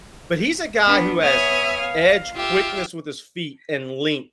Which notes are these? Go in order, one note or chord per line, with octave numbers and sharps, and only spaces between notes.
B3 D4
B3 C#5 E5 G#5 D#6 F6
F5
F4 G4 E5